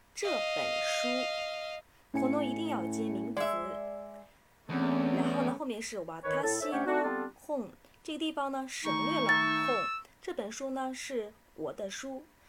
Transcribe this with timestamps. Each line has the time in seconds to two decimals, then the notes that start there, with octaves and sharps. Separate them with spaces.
0.22 D#5 F5
2.14 A2 C#4 G#5 C#7
3.37 G#3 D5 E5
4.69 E2 A3 C4 C#4
6.24 D#3 B4 C#5
6.43 A2 A4
6.61 C#4 A4 C5 E5
6.72 C3 A3 C#4 G4 C#5 F#5
6.86 A3 C4 D#4 F#4
7.03 G3 B3 C4 D4 F4 A4
8.85 D#3 A3 D#4 C#6
9.29 E6 A6